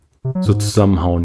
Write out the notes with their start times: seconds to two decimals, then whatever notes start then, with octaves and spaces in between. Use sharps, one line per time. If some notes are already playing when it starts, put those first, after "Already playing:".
0.24 C3
0.35 F#3
0.45 G#2